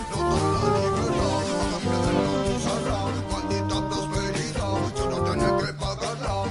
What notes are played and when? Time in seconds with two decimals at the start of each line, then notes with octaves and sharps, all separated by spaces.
0.18 D#2 F4
0.34 D#3
0.41 G4
0.52 D#2
0.61 G#4
0.68 G3
0.83 D2 G4
1.00 C3
1.06 F4
1.16 G3
1.21 D4
1.26 D#4
1.31 G3
1.48 F3 D4
1.65 F3
1.81 F3 B3
1.97 G2
2.13 G3 B3
2.29 D#2 C4
2.46 D#2 B3
2.61 G3 B3
2.78 D#3 C4
2.91 D#3 D4
2.99 C4
3.10 G3
3.15 D4
3.22 G2 D#4
3.43 G3
3.59 G#2
3.74 G3
3.91 G3
4.08 G3
4.24 D#3
4.40 G#2
4.56 G#2
4.71 C3 F4
4.89 C3 G#4
5.05 F3
5.15 G4
5.21 D2
5.36 G3 F4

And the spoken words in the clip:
No dan la libertad a cambio de no usarla. Maldita prosperidad, solo tiene que pagarla.